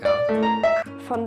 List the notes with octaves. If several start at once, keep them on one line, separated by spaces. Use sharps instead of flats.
D5
A3
A#5
E5